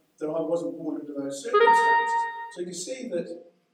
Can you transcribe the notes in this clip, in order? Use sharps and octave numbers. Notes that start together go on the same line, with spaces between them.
G#4
A#4
A#5